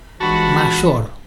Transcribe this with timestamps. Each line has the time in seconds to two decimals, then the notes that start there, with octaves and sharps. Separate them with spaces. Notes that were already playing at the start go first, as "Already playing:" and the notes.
0.21 G2 E3 F3 G#3 F#4 A5 B5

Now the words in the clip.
mayor,